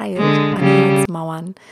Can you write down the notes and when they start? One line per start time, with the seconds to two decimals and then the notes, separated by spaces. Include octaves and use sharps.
0.17 D3 G#3
0.58 C#3 G3